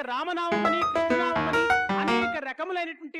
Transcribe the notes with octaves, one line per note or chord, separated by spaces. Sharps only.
G#3
E5
D#6
E4
B3
D#2
A#4
F#5
G3
A#3
F5